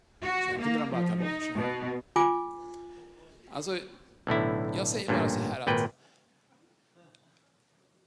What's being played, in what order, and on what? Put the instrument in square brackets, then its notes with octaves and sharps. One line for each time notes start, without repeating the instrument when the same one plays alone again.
[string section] F#4
A#3
F3
D#4
B2
[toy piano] F4 G#5 D6
[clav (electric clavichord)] B1 A2 D3 E4
A1 G2 A#2
G#1 A#2 B4 G5